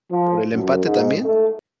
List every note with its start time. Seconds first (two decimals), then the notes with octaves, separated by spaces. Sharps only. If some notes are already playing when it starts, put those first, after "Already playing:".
0.10 F3
0.52 F#2
0.84 G#2
1.25 A3